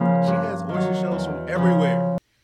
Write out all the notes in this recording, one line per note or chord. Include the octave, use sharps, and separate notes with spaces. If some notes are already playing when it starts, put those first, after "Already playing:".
Already playing: C#3 F3 A#3
G2
D#3
F#3
E2
C#3 F3